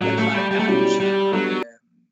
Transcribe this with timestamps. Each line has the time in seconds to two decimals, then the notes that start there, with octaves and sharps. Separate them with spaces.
0.01 A2 F#3 G3 C#4 F#4 A4
0.18 A3
0.35 G3
0.51 G3
0.59 A3
0.67 B2 F#3 G3 C#4 E4
1.00 G3
1.32 F#3 G3 B3 D4 A4